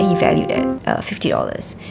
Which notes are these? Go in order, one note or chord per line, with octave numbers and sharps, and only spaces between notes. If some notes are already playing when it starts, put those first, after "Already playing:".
Already playing: F4 G4
C4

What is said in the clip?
he valued at uh, fifty dollars.